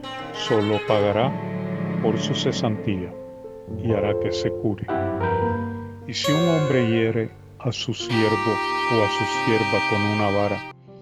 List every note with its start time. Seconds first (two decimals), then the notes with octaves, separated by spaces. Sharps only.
0.03 C4
0.18 D#2
0.34 G#3
0.46 G#3
0.60 A4
0.72 G#4
0.88 C3
1.18 A2 D3 F3 F#3 G#3
3.68 F#2 A2
3.90 D#2 F4 A4 C5
4.88 F#2 C4 E4 G4 F#5
5.20 F2 A#4 B4 A#5 B5 G6
6.24 F4 C5 C#5 F#5
8.09 D#4 G4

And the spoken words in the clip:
solo pagará por su cesantía y hará que se cure. Y si un hombre hiere a su siervo o a su sierva con una vara,